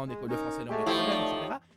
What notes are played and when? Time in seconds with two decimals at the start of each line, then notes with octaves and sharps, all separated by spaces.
0.08 G#3
0.29 C#4 D#4 A#4
0.69 G#3 A3 C#4 F#4 G4
0.86 A2 F3 A3 D#4 E4 G4 C#5 G5
1.10 D#4 G4 A4 D5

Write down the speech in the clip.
en école de français langue étrangère, etc.